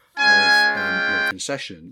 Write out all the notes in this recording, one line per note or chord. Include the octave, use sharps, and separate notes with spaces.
G#3 C#4 F4 G#5
G5